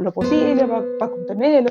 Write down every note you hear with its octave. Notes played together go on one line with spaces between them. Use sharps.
B3 C5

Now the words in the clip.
lo posible para contenerlo,